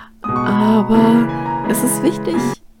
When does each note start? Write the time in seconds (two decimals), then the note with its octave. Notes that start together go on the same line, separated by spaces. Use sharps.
0.24 B2 G#3 D#6
0.36 C#6
0.47 B5
0.60 A#5
0.94 C#3 E3 A#3
1.29 G#5
1.46 A#5
1.64 C#3 E3 G#3
2.34 C#3 F#3 A#3